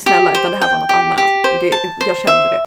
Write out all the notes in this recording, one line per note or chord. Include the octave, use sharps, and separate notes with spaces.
G4
C5
G5
G4
G4
C5
A5
C5
E5